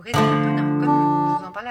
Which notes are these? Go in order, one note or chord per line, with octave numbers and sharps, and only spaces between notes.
D3 F3 A3
D4